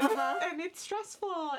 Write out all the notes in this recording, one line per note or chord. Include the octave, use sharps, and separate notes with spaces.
C#4
A4
F5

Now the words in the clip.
Uh-huh. And it's stressful.